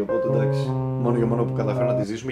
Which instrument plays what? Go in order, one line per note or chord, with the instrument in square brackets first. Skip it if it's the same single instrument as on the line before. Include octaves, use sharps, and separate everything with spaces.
[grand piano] C5
[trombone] C#3
C3
[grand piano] D#5